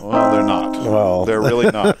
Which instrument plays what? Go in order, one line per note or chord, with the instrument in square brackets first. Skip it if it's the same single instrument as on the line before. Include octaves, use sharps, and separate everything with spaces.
[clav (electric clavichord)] C4 D#4 E5